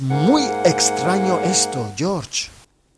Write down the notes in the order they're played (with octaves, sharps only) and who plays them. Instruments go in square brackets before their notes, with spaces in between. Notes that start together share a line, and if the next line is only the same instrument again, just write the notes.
[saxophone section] G#2 A#3 F#5